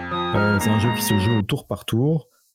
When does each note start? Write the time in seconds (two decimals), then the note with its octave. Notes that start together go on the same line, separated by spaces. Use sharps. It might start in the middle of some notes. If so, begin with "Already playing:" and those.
Already playing: F2
0.11 F3 D#6
0.35 D#4 F6
0.60 A#3 A#5
0.84 G#2
1.10 F#3